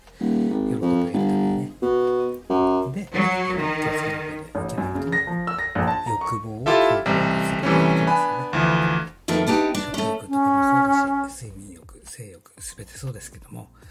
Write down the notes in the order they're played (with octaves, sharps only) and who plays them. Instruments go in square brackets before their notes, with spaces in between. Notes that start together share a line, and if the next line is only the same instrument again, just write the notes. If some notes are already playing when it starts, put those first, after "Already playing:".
[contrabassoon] D#1
G#1
F2
G1
B2
F#2
[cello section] F#3
D#3
[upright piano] A1
F#2
C#3
A#6
F3
E6
A#6
A#1
A5
A#5
C#6
[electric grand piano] E4 F4 G4 A4 E5
A1 C3 G3
C3 E3 G3 A3 C#4
B3 D4 G#5 B5
D2 E3 F3
[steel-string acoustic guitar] F2 D#3 A3 B3
B3 D4 D#4 G4
D4
A3 C#4
[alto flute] C#4